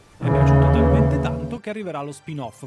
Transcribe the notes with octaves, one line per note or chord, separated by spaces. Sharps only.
D#2 C#3 E3